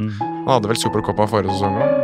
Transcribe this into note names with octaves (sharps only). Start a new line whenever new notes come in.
E3 G#5
E3
B3 A5
G#3
C#3 G#5
G#5
C#5
C4 D5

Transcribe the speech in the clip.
Mm. Han hadde vel Supercopa forrige sesong òg.